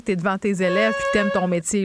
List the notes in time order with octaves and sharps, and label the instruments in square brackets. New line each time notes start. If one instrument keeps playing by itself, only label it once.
[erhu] C#5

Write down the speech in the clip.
que tu es devant tes élèves puis que tu aimes ton métier,